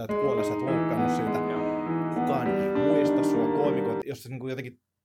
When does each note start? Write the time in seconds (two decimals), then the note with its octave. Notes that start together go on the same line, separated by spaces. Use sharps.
0.09 G#3
0.37 D#4
0.68 E3
0.97 B3
1.26 G#3
1.56 D#4
1.86 E3
2.16 B3
2.46 G3
2.75 D4
3.04 D#3
3.34 A#3
3.64 G3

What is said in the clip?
Sä et kuole, sä et loukkaannut siitä. Joo. Kukaan ei muista sua. Koomikot, jos sä niin kuin jotenkin